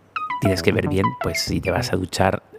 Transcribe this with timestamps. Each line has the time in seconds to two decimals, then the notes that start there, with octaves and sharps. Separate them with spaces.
0.16 D#6
0.30 B5
0.45 E5
0.57 E2
0.72 A2
0.86 D3
1.04 B5
1.21 E5
1.35 C7
1.47 C#2
1.65 D7
1.77 B2